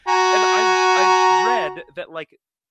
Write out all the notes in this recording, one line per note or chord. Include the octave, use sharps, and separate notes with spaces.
F#4 G#5 A#5